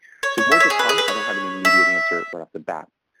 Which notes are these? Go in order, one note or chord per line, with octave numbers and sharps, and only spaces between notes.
C#5
C#5
E5
C#5
G#4
B4
G#4
B4
C#5
E5